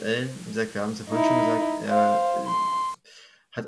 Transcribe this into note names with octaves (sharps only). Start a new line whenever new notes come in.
D#4 E4
C5 F5
C6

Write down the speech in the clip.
Allen, wie gesagt, wir haben es ja vorhin schon gesagt, er hat